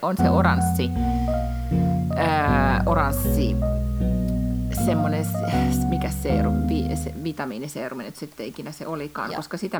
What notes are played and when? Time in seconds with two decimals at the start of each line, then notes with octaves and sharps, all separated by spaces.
0.19 F2 F3 G#3 B3 F#5
0.58 F#5
0.95 B1 B2 A#3
1.28 D#5
1.34 F5
1.71 F2 C#3 F3 A#3
2.10 D#5
2.47 A#1 G#2 F#3 B3
2.87 C#5
3.24 B1 B2 G#3 B3
3.62 D#5
4.00 A#1 A#2 F#3 B3
4.77 G#2 F3 A#3 F5
4.88 D#5
4.99 F5
5.34 D#5
5.43 F5
5.53 C#2 C#3 F#3 B3 F#5
6.30 D#2 D#3 G#3 B3 F5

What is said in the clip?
on se oranssi, öö, oranssi semmoinen, mikä seerum, vi, se, vitamiiniseerumi nyt sitten ikinä se olikaan, Joo. koska sitä